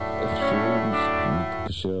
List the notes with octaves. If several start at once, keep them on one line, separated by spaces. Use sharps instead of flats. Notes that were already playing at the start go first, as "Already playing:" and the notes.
Already playing: A2 F#3 A3 D4
C#4 C#5
D4 D5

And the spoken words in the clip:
איכשהו מתקשר